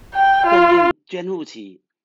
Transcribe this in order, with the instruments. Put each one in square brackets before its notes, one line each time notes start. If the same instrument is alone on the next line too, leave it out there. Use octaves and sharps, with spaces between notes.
[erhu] G5
F4